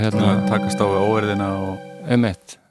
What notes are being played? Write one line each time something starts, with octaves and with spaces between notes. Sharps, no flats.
C#3 F#3 G3 D#4 B4 C#5 G5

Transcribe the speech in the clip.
hérna... Takast á við óverðina og... Um eitt.